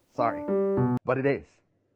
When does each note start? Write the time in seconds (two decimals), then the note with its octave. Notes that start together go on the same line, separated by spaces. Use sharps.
0.18 D4
0.48 G3
0.77 B2